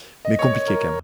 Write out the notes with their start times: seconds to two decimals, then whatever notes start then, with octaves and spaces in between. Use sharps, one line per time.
0.25 D#5
0.39 C#5
0.53 C#5
0.68 A#4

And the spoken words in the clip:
mais compliqué quand même.